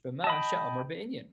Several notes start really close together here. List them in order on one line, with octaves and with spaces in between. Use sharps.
A5 D#5 B5 G5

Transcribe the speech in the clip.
B'ma she'amor be'inyan.